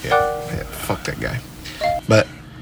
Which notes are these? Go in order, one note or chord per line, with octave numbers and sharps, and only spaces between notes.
A#4 D5 F#5 G5 D6 F#6
D#5 F5